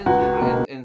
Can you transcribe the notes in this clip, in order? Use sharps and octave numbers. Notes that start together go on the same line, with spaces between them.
C#2 F#4
B2 A#3